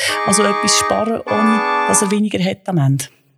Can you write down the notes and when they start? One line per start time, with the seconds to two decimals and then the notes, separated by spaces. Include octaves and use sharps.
0.09 D#4 G#4 D#5 C#6 D6
1.27 B3 D4 G#4 A5 C#6 D6